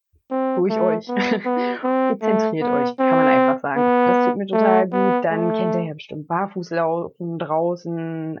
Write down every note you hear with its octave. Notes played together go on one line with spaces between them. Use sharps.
C4
A3
B3
B3
C4
A3
B3
C4
B3
A3
B3
A3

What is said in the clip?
durch euch. ihr zentriert euch, kann man einfach sagen. Das tut mir total gut. Dann kennt ihr ja bestimmt Barfußlaufen draußen.